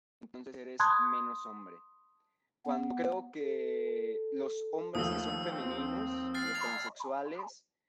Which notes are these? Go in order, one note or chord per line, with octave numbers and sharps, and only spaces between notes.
A5 B5 C6 D#6 F#6 G#6
B3
A4
D#2 F3 A3 D#6 E6
C4
F6 A6 C7
G#6 C7 F7